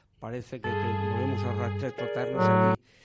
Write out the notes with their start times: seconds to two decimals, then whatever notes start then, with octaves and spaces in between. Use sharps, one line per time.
0.64 G2 G#4 A4
1.98 G#4 A#4 D5
2.36 A2 F#3 A3